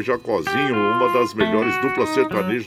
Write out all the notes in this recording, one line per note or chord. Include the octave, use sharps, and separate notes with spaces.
G4
F4
A3
F#4
D#4
F#3